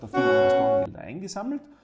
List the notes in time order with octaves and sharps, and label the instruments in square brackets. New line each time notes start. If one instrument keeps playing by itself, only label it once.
[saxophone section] B2 F#4 [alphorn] C#4